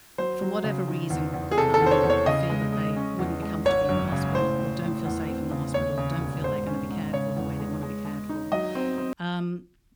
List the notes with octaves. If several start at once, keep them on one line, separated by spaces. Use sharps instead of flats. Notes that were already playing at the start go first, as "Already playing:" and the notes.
F#3 C5
F#3
C#3
D#3
E2
E2
G#4
C3 A4
A4
E2
C5
C#5
E2
C#5
C#3 D#5
G#3
G#3
C#4
E2
G#3
G#1 C#5
F#2
C#3
A2 C5
A2
A2
E2
C4
C#3
D#2 C#5
C#3
E1
G#2 C5
C#4
G#2
C#3 C#5
E2
G#3
G#3
G#3
D#4
F#3 D#5
C4
C4